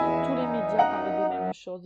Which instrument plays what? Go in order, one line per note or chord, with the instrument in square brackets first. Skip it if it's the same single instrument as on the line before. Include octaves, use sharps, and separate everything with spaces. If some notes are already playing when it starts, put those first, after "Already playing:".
Already playing: [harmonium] E2 E4 [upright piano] D#5 E5 G#5
[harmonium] D#4
[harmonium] F#2 [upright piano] F#5 A#5
[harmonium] F#2